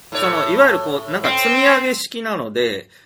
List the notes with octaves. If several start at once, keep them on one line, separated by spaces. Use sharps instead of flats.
A2 C#5
C4